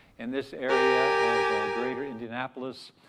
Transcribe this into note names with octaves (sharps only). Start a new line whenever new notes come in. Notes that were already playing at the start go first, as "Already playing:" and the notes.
G4 A#4 G#5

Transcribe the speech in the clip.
in this area of uh, greater Indianapolis.